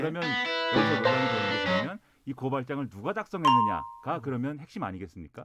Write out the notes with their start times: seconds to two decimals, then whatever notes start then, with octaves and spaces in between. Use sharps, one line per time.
0.23 B3
0.46 E4 B4
0.76 A2 G3 C#4 G#5 D6
1.05 A#3 A4 C5 A5
1.51 D4
1.66 F#3 G#3 C#4
3.45 A#5 C6